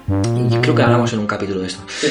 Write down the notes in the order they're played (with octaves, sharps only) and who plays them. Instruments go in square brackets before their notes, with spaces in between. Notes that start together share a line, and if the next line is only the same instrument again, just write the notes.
[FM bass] G2
A#2
B2
A#2
B2
A#2
A#2